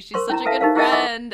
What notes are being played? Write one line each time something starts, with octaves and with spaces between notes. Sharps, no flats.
A#4 C5 C6 C#6
C#4 E4 A#5
A4 B4 E5 F5 A5
D#4 G4 A#4 C5 F5
E4 G#4 A#4 D#5 E5 A5
D#5 E5 G#5 C#6 D6 E6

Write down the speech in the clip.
She's such a good friend.